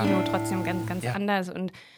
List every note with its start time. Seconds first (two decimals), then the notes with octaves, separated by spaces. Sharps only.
0.04 A2 D4